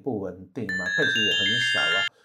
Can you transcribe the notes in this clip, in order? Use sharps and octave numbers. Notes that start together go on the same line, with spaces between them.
A6
G#6
G6
F7
G7
C7
C7
F6
A6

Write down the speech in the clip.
不稳定嘛，配息也很少啊。